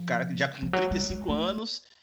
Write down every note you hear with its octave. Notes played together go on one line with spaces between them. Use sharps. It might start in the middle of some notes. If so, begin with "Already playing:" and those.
Already playing: F3
F3
F#3
G3
G#3
A3